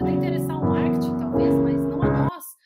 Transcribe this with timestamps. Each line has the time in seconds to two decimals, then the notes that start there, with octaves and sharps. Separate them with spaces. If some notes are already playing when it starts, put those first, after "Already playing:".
Already playing: E2 C#3 F#3
0.62 F#2 E3 B3 E4
1.32 C#2 C#3 E3 A#3 C#4
2.02 C#2 C#3 G#3 D#4